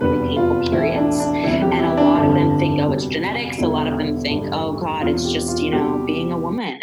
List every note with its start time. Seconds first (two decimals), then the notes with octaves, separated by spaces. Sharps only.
0.01 F1 E2 B2 G3 B4
0.36 F4
0.72 B1 A2 E3 E4
0.96 D4
1.20 D4
1.43 E2 C3 E3 G3 E4
1.62 G4
1.79 E4
1.97 D4
2.15 G1 F2 D3 G3 D4
2.86 C2 B2 G3
3.58 E1 E2 D3 G3 E4
4.29 A1 G2 D3 G3
5.01 E1 E2 C3 E3 F4
5.25 G4
5.48 F4
5.72 C2 B2 G3 G4